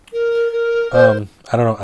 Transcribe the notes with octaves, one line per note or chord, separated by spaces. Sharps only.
A#4
A#4
C5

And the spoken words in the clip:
Um, I don't know.